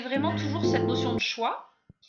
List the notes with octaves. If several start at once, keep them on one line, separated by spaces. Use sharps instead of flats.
G#2
E3 A3 C4 F4